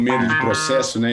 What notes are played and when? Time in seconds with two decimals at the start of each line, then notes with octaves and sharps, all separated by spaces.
0.09 C3
0.19 F#2
0.30 D#3
0.40 C3
0.50 D#3